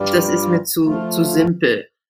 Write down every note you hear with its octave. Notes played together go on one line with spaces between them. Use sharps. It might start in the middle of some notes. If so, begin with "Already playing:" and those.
Already playing: G2 G3 F4 D5
F3 A3 F4